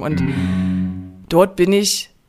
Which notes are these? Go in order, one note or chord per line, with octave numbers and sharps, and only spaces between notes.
F2
C3
C#3
F#2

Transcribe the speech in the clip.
Und dort bin ich